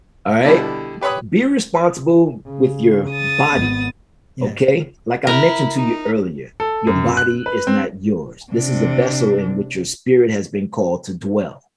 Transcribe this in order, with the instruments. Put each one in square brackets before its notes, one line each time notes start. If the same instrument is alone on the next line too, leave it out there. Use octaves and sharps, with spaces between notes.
[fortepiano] B2 D3 G3 E4
G4 B4 C#5 B5 D#6
[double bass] C#3
[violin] D#6 A6
[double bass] G#1 B3
[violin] E4 [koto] A#4
[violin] D#4
[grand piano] A4
F#2
F#6
B4
C4
[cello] C3 D4